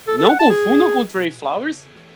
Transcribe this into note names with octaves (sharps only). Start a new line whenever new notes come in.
A4
A4
F#5
A5
G#4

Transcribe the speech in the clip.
Não confundam com o Trey Flowers,